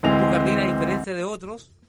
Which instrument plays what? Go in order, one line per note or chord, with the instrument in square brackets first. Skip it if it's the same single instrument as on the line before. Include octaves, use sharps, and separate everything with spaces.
[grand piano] D2 E3 G#3 C4 F7